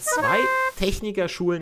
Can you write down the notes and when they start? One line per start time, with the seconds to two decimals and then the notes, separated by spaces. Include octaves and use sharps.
0.07 D#5
0.12 B4
0.17 D#4
0.22 C#5
0.27 C5